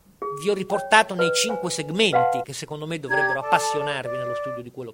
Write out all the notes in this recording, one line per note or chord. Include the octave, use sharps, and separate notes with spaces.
G#4
C#5 G5
B4 D#5 A#5
C5 G#5 A#5
B4 D#5 F5 F#5 A5 C6
D4 G4 A#5 G#6
A4 D5 A5
D5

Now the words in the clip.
vi ho riportato nei cinque segmenti che secondo me dovrebbero appassionarvi nello studio di quello